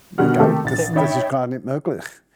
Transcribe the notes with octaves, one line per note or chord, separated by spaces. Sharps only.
B2 D3 D#3 G3 F#5 F6
C3 D#3 A3 D#4 G4 A4
A#1 A6
D#4 C#5 E5 G5 B5